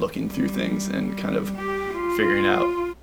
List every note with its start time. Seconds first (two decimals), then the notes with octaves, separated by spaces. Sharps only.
0.22 G3
1.03 G3
1.57 G4
1.94 F4